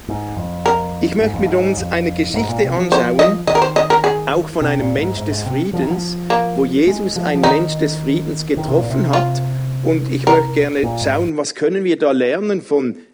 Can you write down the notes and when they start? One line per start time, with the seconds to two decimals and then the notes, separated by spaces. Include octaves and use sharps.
0.09 G#2
0.36 F2
0.66 A#4
1.21 G#2
1.34 F2
1.46 G#2
1.78 F2
2.34 G#2
2.48 A#2
2.63 C3
2.77 F3
2.92 C5
3.19 D#5
3.47 D#3 D#5
3.55 A#4
3.62 C5
3.76 D#5
3.90 A#4
4.04 G#4
4.61 C3
4.80 A#2
4.98 G#2
5.17 G#2
5.32 G#2
5.46 C3
5.73 F3
5.83 D#3
5.91 F3
6.30 A#3
6.87 G#3
7.16 F3
7.34 F3
7.43 D#3 D#4
8.57 D#3
8.68 C3
8.79 A#2
8.90 C3
9.13 F4
10.27 A#4
10.83 A#2
11.02 G#2